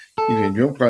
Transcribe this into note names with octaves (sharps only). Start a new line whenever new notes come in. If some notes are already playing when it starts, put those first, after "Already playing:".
A4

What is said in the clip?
Y yo,